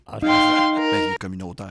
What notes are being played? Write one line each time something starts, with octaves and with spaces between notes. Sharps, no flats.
D#4 F5 G5 C6
A#4